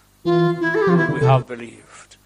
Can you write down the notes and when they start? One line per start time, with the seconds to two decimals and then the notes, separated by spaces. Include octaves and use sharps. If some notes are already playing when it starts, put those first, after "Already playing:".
0.25 E3 F4
0.61 E4
0.75 A4
0.82 G4
0.87 F3 F4
0.97 E3 E4
1.09 D3
1.21 C3 A4